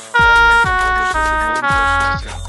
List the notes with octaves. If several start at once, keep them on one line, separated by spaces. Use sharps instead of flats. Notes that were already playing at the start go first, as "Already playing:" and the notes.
A#4
F#4
D#4
C#4